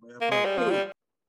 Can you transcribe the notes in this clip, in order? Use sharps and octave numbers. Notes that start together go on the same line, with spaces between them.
A#3
G#3
G3
F3
G3